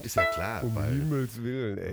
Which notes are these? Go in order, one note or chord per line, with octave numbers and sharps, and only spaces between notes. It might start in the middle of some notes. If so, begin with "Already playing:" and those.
E5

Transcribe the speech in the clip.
Ist ja klar, Um weil Himmels Willen, ey.